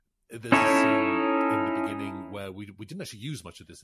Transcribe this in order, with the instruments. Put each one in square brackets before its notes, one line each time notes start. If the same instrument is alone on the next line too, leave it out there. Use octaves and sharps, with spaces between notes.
[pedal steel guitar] C#4 D#4 E4 A4 C#5